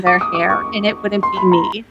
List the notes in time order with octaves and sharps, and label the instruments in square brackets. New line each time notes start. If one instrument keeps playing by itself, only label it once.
[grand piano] D6
D#6
D6
C#6
C6
B5
A#5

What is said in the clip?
their hair, and it wouldn't be me.